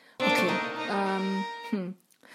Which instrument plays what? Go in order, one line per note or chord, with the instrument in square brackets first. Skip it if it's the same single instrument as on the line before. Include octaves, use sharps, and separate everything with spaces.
[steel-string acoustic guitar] C4 [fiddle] D4
[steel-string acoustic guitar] A#3
A3
[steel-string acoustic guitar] A#3 [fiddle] D#4
[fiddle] D#4
A#4